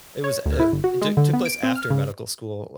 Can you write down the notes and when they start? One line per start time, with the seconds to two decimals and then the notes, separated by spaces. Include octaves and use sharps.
0.24 C#5
0.46 D2
0.60 E4
0.72 G1
0.84 F#4
1.02 G#3
1.17 D3
1.33 B3
1.45 D7
1.63 C4
1.75 F6
1.90 C#3